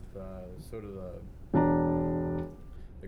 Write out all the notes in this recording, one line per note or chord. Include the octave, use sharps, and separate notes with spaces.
E1 D4 A#5